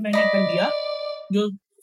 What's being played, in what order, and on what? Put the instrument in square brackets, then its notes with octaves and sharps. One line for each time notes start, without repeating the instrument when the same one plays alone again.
[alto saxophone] D5 [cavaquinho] D#5 B5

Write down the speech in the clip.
मैंने कर दिया जो